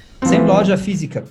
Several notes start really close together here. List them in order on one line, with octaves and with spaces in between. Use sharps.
C4 F3 B3 E3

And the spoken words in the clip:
Sem loja física.